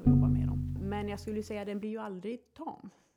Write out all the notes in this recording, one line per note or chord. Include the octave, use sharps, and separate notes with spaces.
F1 C#3 B3